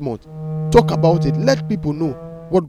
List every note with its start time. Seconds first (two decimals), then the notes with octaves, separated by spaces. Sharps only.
0.21 D#3
1.96 E3